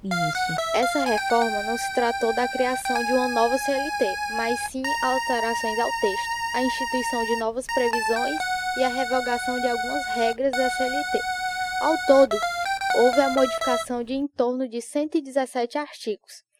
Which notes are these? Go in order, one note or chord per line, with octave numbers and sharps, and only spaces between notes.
F5
F#5
E5
F5
G#5
G5
F#5
G5
G5
G#5
A#5
A#5
A5
G5
F#5
F#5
E5
F5
G5
G5
F#5
F5
E5
E5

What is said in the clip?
Isso. Essa reforma não se tratou da criação de uma nova CLT, mas sim alterações ao texto, a instituição de novas previsões e a revogação de algumas regras da CLT. Ao todo, houve a modificação de em torno de 117 artigos,